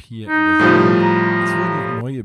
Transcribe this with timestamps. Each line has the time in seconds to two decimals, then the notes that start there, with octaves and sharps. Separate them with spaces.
0.28 D#4
0.60 A2 F3 G3
1.02 A#5